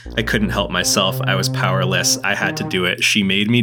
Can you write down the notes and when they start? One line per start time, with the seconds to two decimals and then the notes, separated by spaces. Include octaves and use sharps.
0.05 A#1
0.81 C3
2.43 D#3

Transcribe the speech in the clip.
I couldn't help myself, I was powerless, I had to do it, she made me